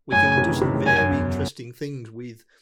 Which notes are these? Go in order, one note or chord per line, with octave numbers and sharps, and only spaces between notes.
F#2 A2 G#5
A2 C#3
C3 D#3
C#3 E3
C3 D#3
A2 C#3
F#2 G#5
F#2
E2